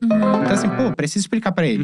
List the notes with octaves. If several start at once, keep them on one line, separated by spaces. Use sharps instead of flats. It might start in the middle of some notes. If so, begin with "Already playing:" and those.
E2 D#5
C5
C4
A4
B2 B3
G3 A3
B2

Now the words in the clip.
Uhum. Então, assim, pô, preciso explicar pra ele.